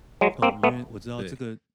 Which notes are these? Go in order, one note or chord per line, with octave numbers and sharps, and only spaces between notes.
F#3 G#3
A#3 C4
A3 B3